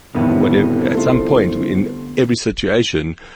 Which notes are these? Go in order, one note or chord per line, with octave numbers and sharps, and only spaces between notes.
C2 F2 A2 D3 D#3 B3 B4
A3 F4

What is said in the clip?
whatever, at some point in every situation,